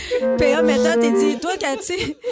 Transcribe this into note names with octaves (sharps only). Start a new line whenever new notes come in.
B4
A#3 C5
B4
A3 B4
B4
A#3 A#4
G4